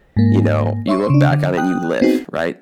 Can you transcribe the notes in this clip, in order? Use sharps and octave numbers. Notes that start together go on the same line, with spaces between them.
G#2 A#3
C#5 E5 C6 C#6
C#3 D4
D3
G5 D#6 F#6
B3 C4 D#4 F#4 G#4